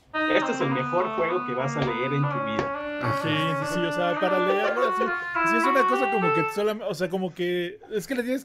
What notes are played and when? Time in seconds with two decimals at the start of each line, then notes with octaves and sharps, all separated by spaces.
0.14 D#4
0.43 C4
0.61 A#3
0.72 B3
1.00 A3
1.30 B3
1.59 A#3
1.88 B3
2.23 D4
2.31 C#4
2.75 D4
3.04 C#4
3.21 D4
3.33 C#4
3.62 D4
4.05 D4
4.17 D#4
4.28 D4
4.49 G4
4.65 F4
4.77 F#4
5.06 F4
5.35 E4
5.64 F#4
5.93 G4
6.22 A4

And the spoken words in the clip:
este es el mejor juego que vas a leer en tu vida. Sí, sí, sí, o sea, para leerlo así, sí es una cosa como que solamente, o sea, como que es que le tienes